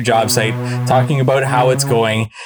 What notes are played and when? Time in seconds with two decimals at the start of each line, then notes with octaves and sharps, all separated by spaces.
0.06 B2
1.46 C#3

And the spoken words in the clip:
job site, talking about how it's going.